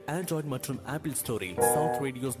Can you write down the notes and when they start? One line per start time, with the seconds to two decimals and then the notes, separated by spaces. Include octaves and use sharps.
1.58 B2 A#4 B4 G#5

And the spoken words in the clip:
ஆண்ட்ராய்டு மற்றும் ஆப்பிள் ஸ்டோரில் சவுத் ரேடியோஸ்